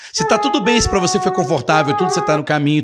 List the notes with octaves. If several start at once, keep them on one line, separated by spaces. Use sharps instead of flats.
A4
G#4
A4
F#4
G#4
G#4
F#4
G#4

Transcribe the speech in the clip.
Se está tudo bem, se para você foi confortável, tudo você está no caminho e